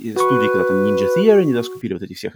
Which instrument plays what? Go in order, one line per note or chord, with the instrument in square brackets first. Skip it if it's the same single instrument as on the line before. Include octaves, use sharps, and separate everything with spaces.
[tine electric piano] F#4 C#6 [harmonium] B4